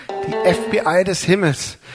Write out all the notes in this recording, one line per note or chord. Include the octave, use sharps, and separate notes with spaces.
G3
A3
A#3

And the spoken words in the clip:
die FBI des Himmels,